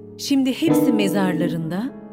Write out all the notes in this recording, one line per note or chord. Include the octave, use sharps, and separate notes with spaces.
D3 D#3 B3 A4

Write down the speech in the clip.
Şimdi hepsi mezarlarında,